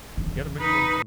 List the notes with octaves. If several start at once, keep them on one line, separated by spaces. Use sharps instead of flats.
E2 C#3
D#4 B4